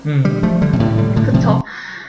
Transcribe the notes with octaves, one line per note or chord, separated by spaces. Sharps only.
D3 G3
F3 A3
D3 G3
C3
A2 D3
D3 G3
A2 D3
C3 F3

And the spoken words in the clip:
음. 그쵸?